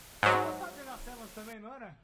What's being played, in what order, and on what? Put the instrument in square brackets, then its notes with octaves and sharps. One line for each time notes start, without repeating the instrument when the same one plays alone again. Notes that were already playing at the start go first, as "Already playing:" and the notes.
[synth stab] G#2 F#3